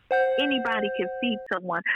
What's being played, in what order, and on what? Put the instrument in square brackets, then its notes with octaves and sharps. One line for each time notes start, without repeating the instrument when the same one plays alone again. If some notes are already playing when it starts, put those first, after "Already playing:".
[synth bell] C5 F#5 G6